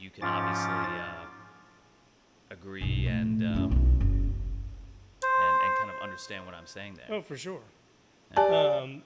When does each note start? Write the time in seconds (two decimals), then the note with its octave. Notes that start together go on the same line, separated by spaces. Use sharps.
0.22 G#2 F3 C#4 F4 D6 A6
2.81 B1 G2
3.06 A2
3.54 F#2 E4
3.71 B1 E4
4.01 F#1
5.23 C5
8.37 G4 D5 G#5 A5